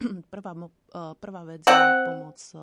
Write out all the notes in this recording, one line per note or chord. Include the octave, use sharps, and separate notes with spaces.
C4 F#5